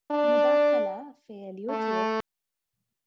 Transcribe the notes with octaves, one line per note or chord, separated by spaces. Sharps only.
D4
A3